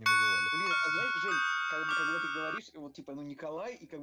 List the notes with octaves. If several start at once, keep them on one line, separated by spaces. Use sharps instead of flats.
C#6 F#6 C#7
C#6 F6
D#6 G6
D6 F6